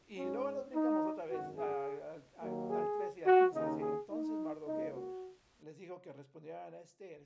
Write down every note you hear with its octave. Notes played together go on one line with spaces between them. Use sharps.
G#2 G#3 C#4
D#4
G#1 F#2 D#3 F#4
G#4
D#2 D#3 F#3 A#3
G#4
F#4
D#2 C#3 A#3 D#4
G#4
D#4
C#2 C#3 A#3 D#4
F#4